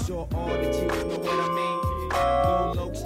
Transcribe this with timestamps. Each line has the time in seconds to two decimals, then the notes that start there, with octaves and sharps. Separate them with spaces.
0.47 E4 G#4 A4 C5 D5
1.27 F#4 C5 C6 D6
2.14 C#5 F5 F#5 C#6 D6 E6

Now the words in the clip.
sure all the G's know what I mean. Lil Lokes,